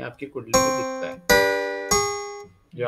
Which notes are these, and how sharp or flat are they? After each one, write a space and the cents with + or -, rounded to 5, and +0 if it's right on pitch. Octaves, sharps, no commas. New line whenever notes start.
C4 +0 C#6 +0
D4 -5 G4 +30 B4 -25
G#4 -30 C#6 +0